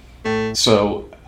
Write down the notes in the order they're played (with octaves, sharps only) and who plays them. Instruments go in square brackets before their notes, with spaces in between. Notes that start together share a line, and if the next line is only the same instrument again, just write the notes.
[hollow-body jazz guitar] A2 [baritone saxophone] A3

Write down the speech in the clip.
So